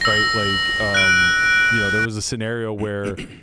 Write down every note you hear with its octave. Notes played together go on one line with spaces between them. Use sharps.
E6 A#6
F#6 D7